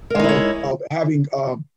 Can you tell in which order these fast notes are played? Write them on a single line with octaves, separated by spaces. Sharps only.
A#4 G#3 D#4 E4 C#5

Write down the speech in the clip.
of, of having uh,